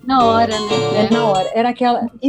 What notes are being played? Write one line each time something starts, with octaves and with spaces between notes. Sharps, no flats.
G2 D#5
F#4 C6 C#6
A#2 D3 F#3 A#3 A#4
D3 E4
C#5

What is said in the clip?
Na hora, né? Era na hora. Era aquela.